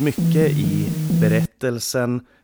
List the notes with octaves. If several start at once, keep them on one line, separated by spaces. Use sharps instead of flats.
E3
D3
D#3
D#3
E3